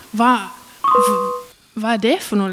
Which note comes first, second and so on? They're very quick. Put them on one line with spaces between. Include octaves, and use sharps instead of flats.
C#6 D#6 C6 B4